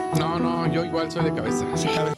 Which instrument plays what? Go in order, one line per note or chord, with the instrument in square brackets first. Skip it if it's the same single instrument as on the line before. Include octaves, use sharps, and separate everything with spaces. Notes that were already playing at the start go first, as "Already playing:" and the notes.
Already playing: [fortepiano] E4 [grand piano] F#4
[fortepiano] E3
B3
E3
E4
E3
[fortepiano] B3 [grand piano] G4
[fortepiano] E3
[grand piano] A4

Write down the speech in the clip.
No, no, yo igual soy de cabeza. Sí, cabeza.